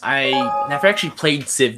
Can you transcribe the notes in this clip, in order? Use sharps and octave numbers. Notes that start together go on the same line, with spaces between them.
C#5
G#5
D#6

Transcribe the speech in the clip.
I never actually played Civ.